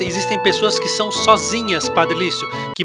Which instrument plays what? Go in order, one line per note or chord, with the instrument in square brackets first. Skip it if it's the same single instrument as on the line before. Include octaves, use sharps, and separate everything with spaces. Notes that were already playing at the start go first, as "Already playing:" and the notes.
Already playing: [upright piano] B2 F#3 B3 F#4 B4
[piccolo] A5
[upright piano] E3 B3 A4
[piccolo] C#6
B5
[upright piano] E2 E3 A3 [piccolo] C#6
[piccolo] E6
[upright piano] B2 B3 A4 [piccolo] A5
[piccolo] B5
C#6
E6
E6
C#6
[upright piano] C#3 A3 C#4 [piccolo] B5